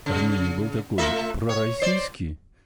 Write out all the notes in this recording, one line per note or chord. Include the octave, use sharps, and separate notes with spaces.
C#3
A3 F4 E5
C#5
C5 D5